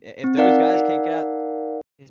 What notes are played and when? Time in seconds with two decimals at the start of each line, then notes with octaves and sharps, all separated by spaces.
0.24 C4
0.37 D#4 A#4 D5 F5 F#5